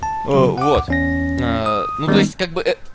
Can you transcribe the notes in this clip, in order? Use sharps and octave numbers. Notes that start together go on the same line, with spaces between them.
A5
C#3 F#3
F#5 D6
E2 C#4 A#6
D#6
D#3 G3 G#3 B3 C#4 D#4